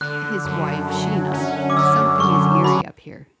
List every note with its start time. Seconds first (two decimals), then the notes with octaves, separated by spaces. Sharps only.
0.01 D3 F#6
0.45 F#2
0.89 F#3
1.32 C#4
1.70 D6
1.76 D3 E6
2.20 F#2 C#6
2.64 F#3 B5